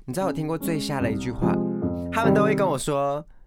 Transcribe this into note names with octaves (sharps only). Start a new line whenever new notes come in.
C#3
G#3 C#4
C2
C3 F3 G#3
F2
C3 D#3 G3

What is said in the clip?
你知道我听过最瞎的一句话。他们都会跟我说